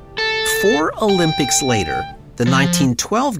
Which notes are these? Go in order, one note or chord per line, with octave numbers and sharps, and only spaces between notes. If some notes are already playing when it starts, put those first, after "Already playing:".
A4
G5
F3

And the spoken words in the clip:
Four Olympics later, the 1912